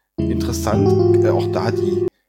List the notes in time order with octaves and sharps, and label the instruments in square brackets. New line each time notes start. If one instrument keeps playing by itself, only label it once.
[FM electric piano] E2 C#3 F3 G#3 E4
G#2 E3 G#3 G4
F#4
F4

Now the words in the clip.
interessant, äh, auch da die,